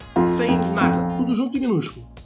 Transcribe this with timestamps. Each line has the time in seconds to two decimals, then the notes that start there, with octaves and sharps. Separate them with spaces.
0.16 F2 F4
0.48 F2
0.81 F2